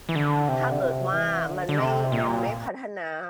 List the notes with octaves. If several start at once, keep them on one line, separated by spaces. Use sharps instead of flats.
E3
D3
C3
D3
C3
E3
D3
D3
C3
A#2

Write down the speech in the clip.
ถ้าเกิดว่ามันไม่มันไม่พัฒนา